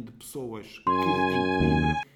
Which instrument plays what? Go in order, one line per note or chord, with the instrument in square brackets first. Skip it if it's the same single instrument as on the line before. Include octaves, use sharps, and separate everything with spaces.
[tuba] F#2 [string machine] G#5 [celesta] C6
[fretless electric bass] D#2